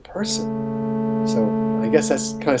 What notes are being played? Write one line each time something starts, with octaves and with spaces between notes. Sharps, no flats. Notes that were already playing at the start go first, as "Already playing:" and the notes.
C#3 A3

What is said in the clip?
person. So I guess that's kind of